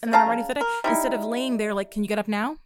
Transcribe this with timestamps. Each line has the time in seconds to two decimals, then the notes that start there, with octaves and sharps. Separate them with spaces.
0.13 C#3 F5 A5 A#5
0.61 A#4
0.84 G3 D#4 E4